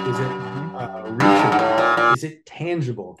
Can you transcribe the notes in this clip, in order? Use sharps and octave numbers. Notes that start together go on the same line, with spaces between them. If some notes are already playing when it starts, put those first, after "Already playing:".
Already playing: F#2
G2
G#2
G#2
A2
A#2
A#2